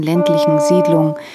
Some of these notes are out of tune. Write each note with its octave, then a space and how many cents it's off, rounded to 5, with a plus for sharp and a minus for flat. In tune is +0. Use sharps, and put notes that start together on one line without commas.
D4 +15